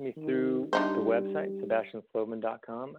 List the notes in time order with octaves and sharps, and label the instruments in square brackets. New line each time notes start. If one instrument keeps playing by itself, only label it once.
[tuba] D#3
[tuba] G3 [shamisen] D4 D#4 C5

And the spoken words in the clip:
me through the website, sebastianslovin.com.